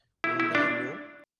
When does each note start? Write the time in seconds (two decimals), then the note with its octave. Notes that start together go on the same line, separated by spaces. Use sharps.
0.24 E4
0.40 E4
0.55 D4